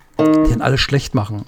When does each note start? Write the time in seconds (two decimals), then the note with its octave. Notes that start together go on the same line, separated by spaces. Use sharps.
0.19 D#3